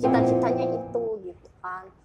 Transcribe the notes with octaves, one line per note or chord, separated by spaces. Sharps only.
A#2 F3 B3 C4 E4 G5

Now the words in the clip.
Cita-citanya itu gitu kan.